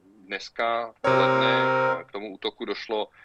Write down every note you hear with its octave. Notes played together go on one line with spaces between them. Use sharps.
C3 C4 A#4 C#5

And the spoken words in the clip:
dneska v poledne. Eh, k tomu útoku došlo,